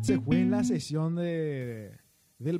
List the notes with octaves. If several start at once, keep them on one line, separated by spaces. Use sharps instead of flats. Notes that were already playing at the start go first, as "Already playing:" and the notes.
Already playing: A2
C4
B3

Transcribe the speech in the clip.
se fue en la sesión de, del